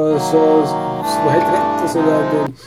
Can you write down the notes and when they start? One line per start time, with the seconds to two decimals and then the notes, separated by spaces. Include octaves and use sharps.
0.09 D#3 F#3 A#3
1.01 G2 E3 A3 D4
1.91 C3 F3 G#3 C4 D#4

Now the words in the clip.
så, så du har helt rett. Altså det, det,